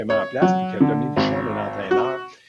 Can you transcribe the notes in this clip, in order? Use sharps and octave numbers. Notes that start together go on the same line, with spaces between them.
C#5
F#3
D3
G#1
F#4